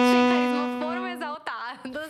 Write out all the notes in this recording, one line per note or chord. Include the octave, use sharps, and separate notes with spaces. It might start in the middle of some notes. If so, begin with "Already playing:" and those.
Already playing: B3